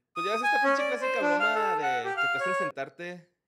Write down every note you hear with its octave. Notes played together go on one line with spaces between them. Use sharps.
D#6
G#5
C#4
D5
C5
D4
F5
A4
F#5
G4
F5
C#5